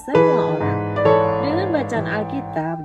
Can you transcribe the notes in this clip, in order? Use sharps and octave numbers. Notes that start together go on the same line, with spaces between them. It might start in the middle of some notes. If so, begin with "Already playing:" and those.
E3 G#4 B4
G#2
D5
E3 A4 C#5
G#2
E3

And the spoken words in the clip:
semua orang. Dengan bacaan Alkitab